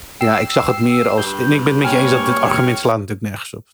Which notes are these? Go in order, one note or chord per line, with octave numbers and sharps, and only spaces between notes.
G5 E6 C7 E7
G2 G6
A#3 C#5 G5 G#5 C#6 F6